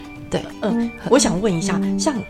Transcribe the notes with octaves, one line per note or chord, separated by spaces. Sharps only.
A#3
A3
G3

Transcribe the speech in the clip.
对，嗯，我想问一下，像